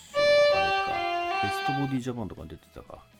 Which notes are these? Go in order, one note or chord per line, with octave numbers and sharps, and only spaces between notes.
D5
G4
F4
G4